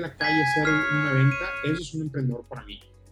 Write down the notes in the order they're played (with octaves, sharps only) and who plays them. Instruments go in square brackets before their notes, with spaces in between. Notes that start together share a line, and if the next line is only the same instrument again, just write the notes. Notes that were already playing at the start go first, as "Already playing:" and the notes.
[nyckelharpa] G#5 [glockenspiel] G#6 B6
[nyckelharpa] C#5 [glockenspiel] F6 C7
[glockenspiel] D#7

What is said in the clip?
la calle a hacer una venta, eso es un emprendedor para mí